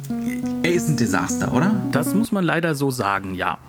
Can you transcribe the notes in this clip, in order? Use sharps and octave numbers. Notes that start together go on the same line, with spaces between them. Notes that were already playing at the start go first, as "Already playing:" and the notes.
Already playing: C#3
C#2 A#3
B3
F#1 B3
F#1 A#3
F2 C#4
B3
C#3
B3
B2
C#4
B3
C#4